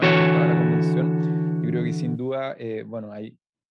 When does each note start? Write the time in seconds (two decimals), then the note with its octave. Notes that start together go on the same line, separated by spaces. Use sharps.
0.02 D3 E3 F#4 A4 C#5